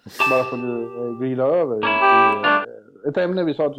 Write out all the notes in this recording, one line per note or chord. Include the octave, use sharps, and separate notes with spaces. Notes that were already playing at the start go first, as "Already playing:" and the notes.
G4 A5
A#3 C#4 E4
G4
G3 A3 D4 F4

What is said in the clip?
Bara för att nu eh, glida över i, i, eh, ett ämne vi sa att